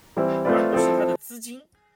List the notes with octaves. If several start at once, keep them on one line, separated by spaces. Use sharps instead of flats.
E3 G3 C4 E4
A3 C4 F4 B4 D5
F3 C4 E4 A4